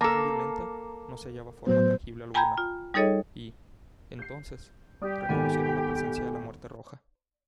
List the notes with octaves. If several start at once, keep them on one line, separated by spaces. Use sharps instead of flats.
A#3 A4 A5 A#5 D6
A2 F#3 B3 C5
G5 G#5 A#5 B5 G6 G#6
F4
G3 D#4 G#4 A4 C#5 D#5
G6 C7
G3 G4 D5 D#6
G#1 D#3 B3 A4 F#5 G#5